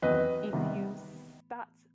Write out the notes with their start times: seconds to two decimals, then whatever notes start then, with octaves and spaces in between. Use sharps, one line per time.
0.02 E2 D#3 F#3 C4 B4 D#5
0.53 C3 D#3 G3 B3